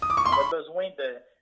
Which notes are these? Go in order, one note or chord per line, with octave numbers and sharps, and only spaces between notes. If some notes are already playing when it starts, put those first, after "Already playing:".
D#6
D6
C#6
C6
B5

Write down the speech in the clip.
On a besoin de,